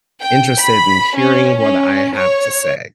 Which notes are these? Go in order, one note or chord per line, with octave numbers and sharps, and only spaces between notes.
G5
B5
C#4
C#4
C#5